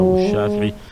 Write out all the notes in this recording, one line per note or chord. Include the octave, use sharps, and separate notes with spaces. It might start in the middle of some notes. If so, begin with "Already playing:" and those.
Already playing: F#3
G#3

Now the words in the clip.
والشافعي